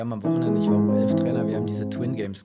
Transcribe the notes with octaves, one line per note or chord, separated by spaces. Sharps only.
E3
G#3
G#2
C4
E3
G#3
G#2
C4
E3